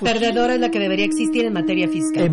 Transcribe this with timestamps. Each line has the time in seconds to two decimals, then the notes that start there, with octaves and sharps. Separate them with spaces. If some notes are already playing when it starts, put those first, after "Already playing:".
0.19 C4
0.30 F#4
0.36 E4
0.85 D#4
1.40 E4
1.52 D#4